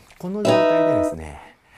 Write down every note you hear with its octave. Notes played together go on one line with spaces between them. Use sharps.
D#4 B4 E5